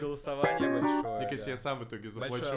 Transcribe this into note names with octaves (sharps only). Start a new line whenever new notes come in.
G4 B4 C#5 F5 G#5
C#4 F4 G4 C#5 D#5
D4 E4 F#4 G4 D5 A#5
F5